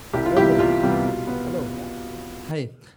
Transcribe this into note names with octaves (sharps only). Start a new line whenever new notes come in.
C2 E4 G4
F4
C3 G3 B3 E4 G4
C2 F4
C3 G3 B3
B2
B3